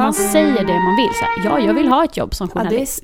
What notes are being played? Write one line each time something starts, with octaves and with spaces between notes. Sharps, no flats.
G#3 G4
A#5
A#4
E4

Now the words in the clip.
man säger det man vill. Så här, ja, jag vill ha ett jobb som Ja, det, journalist.